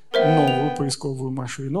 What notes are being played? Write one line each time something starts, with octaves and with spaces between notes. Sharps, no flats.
B3 A#4 C5 E5 G5
F7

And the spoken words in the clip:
новую поисковую машину.